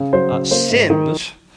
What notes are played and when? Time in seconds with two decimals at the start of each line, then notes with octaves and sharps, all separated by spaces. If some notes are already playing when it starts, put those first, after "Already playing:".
Already playing: C#3
0.13 F#3 C5
0.32 C#3
0.51 A#3 C5
0.70 G#2
0.90 D#3